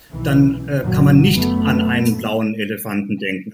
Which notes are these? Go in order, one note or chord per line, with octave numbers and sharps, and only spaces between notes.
B1 E3
F#1 A#2 D#3 F#3
F#2 A3 B3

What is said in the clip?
dann äh, kann man nicht an einen blauen Elefanten denken.